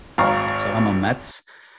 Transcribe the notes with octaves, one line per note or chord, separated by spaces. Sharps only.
G#1 F5 A#5 C#6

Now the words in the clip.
ich sage mal, März